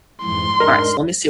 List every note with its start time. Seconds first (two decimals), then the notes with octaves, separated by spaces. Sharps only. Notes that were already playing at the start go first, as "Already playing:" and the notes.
0.23 F2 G#2 E3 C6
0.60 G#2 D4 D#4 A#4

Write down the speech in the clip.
All right, so let me see.